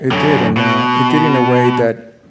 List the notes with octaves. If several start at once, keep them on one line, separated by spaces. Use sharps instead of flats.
F#2 D3
B2